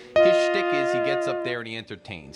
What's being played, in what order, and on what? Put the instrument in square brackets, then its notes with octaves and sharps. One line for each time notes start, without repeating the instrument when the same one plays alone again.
[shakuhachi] F4 [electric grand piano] D#5